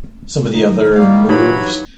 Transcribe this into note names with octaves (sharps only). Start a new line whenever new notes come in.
D#3 D#4
D#3 G3 A#3 E4 F5
G2 E3 F#3 D#4 G4 C#5 B5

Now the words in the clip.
some of the other moves?